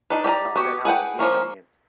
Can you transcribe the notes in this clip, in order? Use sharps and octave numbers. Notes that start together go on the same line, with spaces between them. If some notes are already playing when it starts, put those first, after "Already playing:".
D4 D#4 B4
G4 D5 D#5 A#5
B3 F#4 G4
G#4 B4 F#5 G5
F3 G#3 A#3 C#4